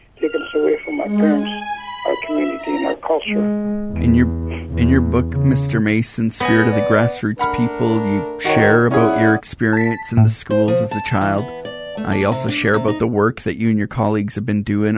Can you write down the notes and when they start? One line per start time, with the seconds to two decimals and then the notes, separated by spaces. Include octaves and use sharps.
0.16 F6
0.64 C#7
1.03 G#3
1.37 G#5
1.76 B5
2.21 E5
2.58 A#5
3.27 G#3
3.91 E2
4.70 E2
5.32 C#3
6.40 B3 D#5 G#5
6.57 G#4
6.72 D5
7.39 A3 D4 A#4 F#5 B5 F6
8.45 D#3 F#4 C#5
8.91 D#3 C#4 E4 G#4 D5 F#5
9.73 A5 B6
10.17 A2
10.50 C5
10.68 F3
10.91 A5
11.21 E3
11.38 B3
11.65 D5
11.97 A3
12.12 D4
12.32 C3
12.49 D4
12.74 C3
12.88 D#4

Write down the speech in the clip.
taking us away from our parents, our community, and our culture. In your in your book, Mr. Mason, Spirit of the Grassroots People, you share about your experience in the schools as a child. Uh, you also share about the work that you and your colleagues have been doing